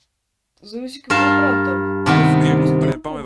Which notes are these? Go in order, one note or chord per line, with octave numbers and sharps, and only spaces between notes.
G2 F4 A#4 F5 A5
C3 D#3 B3